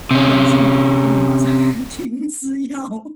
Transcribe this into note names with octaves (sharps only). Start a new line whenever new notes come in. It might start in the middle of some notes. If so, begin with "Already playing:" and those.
C3 C#4